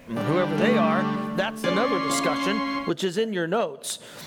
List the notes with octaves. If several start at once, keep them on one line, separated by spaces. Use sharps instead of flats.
D3 G3
A3
C#4 D5 G#5 C6
F5 B5